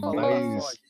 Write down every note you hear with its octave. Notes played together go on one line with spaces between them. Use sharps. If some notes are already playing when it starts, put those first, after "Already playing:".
D4
D3
C#4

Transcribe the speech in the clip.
falou da Mas- soja